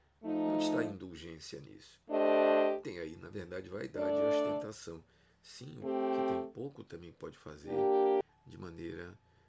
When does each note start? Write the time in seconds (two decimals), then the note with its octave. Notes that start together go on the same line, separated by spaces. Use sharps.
0.23 F3 A3 D#4
2.09 A3 D4 G4 C5 D#5
3.94 A3 D4 A4 D5
5.80 A3 C4 G4
7.66 A#3 D4 G4